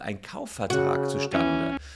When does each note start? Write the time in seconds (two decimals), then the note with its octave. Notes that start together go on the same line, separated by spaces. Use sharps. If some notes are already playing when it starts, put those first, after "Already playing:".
0.70 C#3 F#4
1.32 E3 C#4